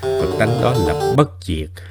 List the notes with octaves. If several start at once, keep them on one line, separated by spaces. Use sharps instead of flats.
C3
F#2
D3
A#2
D3
A4
D3
G4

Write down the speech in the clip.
Phật tánh đó là bất diệt,